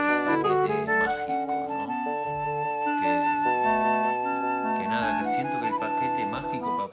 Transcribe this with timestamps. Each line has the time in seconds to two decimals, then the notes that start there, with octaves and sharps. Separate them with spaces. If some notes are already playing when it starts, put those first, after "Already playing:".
Already playing: D4
0.08 B2
0.27 D3 E4
0.43 G#4
0.47 D3 F#4
0.66 A3 G#4
0.86 D3 A4
1.06 D3 F#5
1.26 C#4 F#5
1.46 D3 F#5
1.66 C#4 A5
1.86 B3 A5
2.05 D3
2.26 D3
2.45 D3
2.65 D3
2.85 D4
3.05 D4
3.25 D4
3.44 B2
3.64 A3
3.83 B2
4.04 B2
4.23 C#4
4.42 B2
4.63 A3
4.82 A3
5.02 D4 G#5
5.21 E3 F#5
5.42 D4 G#5
5.62 E3 A5
5.70 B5
5.78 D4 A5
6.00 E3
6.21 D4
6.40 E3
6.60 B3 B5